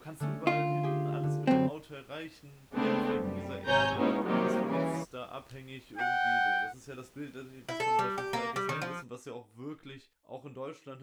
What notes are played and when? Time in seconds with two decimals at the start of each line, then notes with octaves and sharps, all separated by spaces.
0.20 D3 A3 C#4
0.47 F4
0.83 G4 G#4
1.23 D3
1.47 F#2 C4
2.73 C#3 G#3 A3 B3 C4 D4
3.16 F#2 G3
3.67 G#1 C3 C#5 G#5 A#5 G6
3.97 G#3 A#3 B3 C#4 D#4 E4
4.26 C3 D#3 F#3 G3 A#3 G4
4.66 C#3 E3
5.98 F#5 G5
7.69 E4
7.80 A4
7.99 G3
8.18 G4
8.33 A#3
8.56 G3
8.69 D#3
8.82 F3